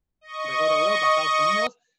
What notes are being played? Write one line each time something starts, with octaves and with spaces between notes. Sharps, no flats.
D#5 C#6